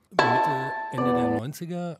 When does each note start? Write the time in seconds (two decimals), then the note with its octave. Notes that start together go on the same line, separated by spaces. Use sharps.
0.19 E4 A5
0.98 E2 B3 D5